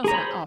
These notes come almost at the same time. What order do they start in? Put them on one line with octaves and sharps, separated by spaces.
G#4 A#5 C#5 B5 C5